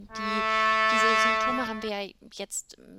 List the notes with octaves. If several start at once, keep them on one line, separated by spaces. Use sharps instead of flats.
A3